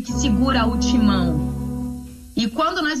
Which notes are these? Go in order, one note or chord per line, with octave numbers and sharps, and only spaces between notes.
C#2 B3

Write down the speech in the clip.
que segura o timão. E quando nós